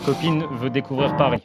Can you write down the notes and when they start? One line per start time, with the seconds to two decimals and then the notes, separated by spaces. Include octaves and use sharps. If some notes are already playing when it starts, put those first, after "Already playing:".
Already playing: G#1 G2 F3
0.13 G5
0.27 C6
0.41 C6
0.98 F1 D#2 D#3 G3 A#5